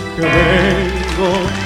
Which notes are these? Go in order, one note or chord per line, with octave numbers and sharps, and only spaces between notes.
C#2 G#2 E3 C#4 F4 E5